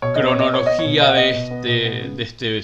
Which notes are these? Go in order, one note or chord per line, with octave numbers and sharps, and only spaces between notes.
B2 C#5
B3 D#5
C#5
B2
D#5
B3 C#5
B3 D#5
C#5
B2
B3 D#5
F#5
B3 D#5
B2
B3
B2
B3
C#3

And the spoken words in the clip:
cronología de este de este